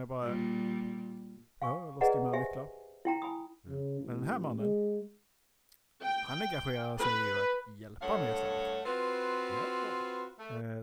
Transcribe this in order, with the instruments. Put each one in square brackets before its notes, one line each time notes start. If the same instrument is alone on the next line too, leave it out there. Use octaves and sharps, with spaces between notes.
[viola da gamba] A#2 G3
[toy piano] F5 G#5 C#6
G#4 B4 D5 D#5 F#5 A#5
G4 C5 E5 G#5
E4 G5 A#5
G#5 B5 D#6
[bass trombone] C#3
A1
G#3
[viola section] G5
B4
[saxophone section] G2 A3 A4 C#5 F5 F#5
C4 F4 F#4 B4
A3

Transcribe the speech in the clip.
jag bara... Ja, jag har låst in mina nycklar. Ja. Men den här mannen. Han engagerar sig i att hjälpa mig istället. Ja, bra. Eh,